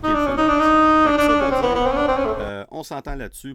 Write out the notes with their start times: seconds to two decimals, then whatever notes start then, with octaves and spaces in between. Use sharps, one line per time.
0.03 D#4
0.14 D4
0.26 C#4
0.37 D#4
0.48 D4
0.59 D#4
1.06 D4
1.17 D4
1.28 D4
1.40 C#4
1.51 C4
1.62 B3
1.75 B3
1.86 C4
1.92 C#4
1.96 D4
2.08 C4
2.17 C#4
2.25 A3